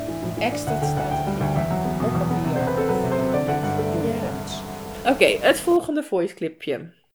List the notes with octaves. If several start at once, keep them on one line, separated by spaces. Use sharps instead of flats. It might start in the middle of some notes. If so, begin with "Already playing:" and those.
Already playing: A2 D4 E5
E3
A2
E3
D4
D2 F#5
D3 G5
D2 F#5
D2 G5
G3
D2
E2 E5
F#3
B3
B2
E2
B3
C3
C3 C5
B4
C4 A4
F#3 B4
C3
C5
C3
D3 D5
D3 F#5
G2 F#5
A3 E5